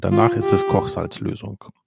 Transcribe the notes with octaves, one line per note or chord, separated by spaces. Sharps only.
F4
G4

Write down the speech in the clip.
Danach ist es Kochsalzlösung.